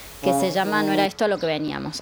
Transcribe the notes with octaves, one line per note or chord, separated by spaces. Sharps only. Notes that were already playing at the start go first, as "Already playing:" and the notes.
C#3
D#3